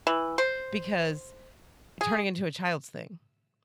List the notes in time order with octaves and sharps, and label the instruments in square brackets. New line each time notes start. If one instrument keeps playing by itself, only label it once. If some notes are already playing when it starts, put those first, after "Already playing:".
[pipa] E3
C5
G#4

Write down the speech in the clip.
Because turning into a child's thing